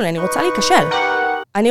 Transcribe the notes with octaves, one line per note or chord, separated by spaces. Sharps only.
D#4 B4 C#6
G4 A#4 F#5